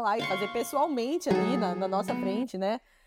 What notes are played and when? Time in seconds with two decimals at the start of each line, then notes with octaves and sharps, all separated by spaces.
0.19 F5 C6 C#6
1.31 F#3 G#4 A4
2.08 B3